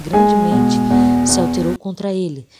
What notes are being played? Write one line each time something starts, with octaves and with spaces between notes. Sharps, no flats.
G#3 G#5
B2
E2
E2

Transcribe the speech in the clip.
grandemente, se alterou contra ele.